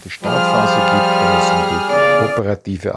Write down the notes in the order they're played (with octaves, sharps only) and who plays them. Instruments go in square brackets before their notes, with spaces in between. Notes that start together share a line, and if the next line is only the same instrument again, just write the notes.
[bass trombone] F3 [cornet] G3 [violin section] G#4 F6
[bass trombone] C#3 [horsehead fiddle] D5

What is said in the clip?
die Startphase gibt, wenn es um die operative